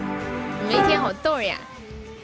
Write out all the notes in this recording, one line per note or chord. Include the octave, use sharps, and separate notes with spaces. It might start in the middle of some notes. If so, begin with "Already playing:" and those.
Already playing: D3 G3 B3 D4
G#4
G4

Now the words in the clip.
你们一天好逗呀！